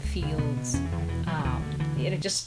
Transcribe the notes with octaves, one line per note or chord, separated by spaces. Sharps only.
C#2
C#2
B2 B3
B2
E2 C#4
E3
E2
D3
B2 E3
B2 F#3
F#3
D2 E3
D2 D3
D3 E3
D3